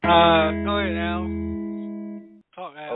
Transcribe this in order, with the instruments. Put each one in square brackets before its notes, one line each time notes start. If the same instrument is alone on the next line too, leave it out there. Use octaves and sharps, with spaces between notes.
[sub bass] E2 [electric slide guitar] G#3 E4